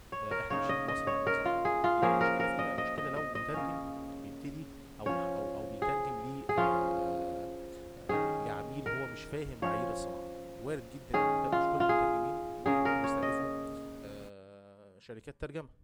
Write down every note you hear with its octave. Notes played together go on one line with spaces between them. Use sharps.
C#5
A#4
C#3 A#3 D#4 C#5
D#5
D#5
C#5
A#4
F4
G#4
F4
F3 A#3 C#4 G#4
A#4
A#4
D#5
D#5
D#5
D#5
D#5
C#3 A#3 C#4
F3 C#4 C#5
G#4
G#4
F3 C#4 F4
D#3 C#4 G#4
A#4
F3 C#4 C#5
D#3 C#4 G#4
F4
F4
G#4
C#3 A#3 C#4 G#4
A#4
C#5
D#5